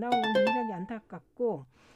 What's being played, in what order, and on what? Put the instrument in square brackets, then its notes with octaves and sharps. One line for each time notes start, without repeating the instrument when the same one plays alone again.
[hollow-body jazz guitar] F#5
A5
C5
A5